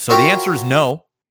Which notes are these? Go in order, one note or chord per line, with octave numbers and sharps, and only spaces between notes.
F4 F#4 A#4 C#5 E5 G5